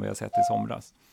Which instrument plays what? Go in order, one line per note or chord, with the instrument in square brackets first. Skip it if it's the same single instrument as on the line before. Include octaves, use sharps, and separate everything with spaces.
[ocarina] F5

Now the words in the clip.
vi har sett i somras?